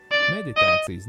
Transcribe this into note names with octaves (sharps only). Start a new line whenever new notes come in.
D5
D#5